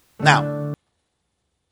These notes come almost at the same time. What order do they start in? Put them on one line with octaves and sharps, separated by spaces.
A3 D3 D4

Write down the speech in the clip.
Now,